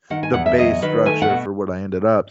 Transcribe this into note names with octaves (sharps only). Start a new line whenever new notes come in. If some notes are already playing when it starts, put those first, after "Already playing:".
D#3 F#5
G#5
E2 F#5
E5
F#3 D#5
D#3 B4
A3 G#5
F#5
B2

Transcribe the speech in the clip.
the base structure for what I ended up.